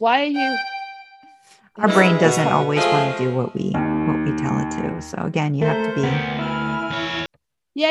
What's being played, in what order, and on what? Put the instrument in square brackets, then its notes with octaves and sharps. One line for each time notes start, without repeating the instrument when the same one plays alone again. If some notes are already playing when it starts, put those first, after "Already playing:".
[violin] G5
[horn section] G2 E3 G#3 E4
B2
F3 G#3 A3 F4
[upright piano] D#2
[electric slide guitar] A3 [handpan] A#4 [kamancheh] C5
[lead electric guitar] D2 [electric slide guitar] B3 [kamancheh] G4
[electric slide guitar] E4 [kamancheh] G#5 F6
[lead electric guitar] E2 C#5